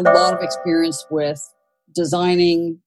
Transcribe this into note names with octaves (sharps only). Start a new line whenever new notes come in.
C5 D5 E5 G5 D6 D#6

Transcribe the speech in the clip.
lot of experience with designing